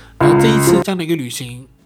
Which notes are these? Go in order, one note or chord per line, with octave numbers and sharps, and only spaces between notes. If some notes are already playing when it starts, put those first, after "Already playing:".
C#2
F3